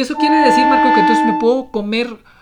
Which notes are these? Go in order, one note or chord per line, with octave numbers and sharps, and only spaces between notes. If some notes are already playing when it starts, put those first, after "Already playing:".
D#4 A5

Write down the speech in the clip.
¿eso quiere decir, Marco, que entonces me puedo comer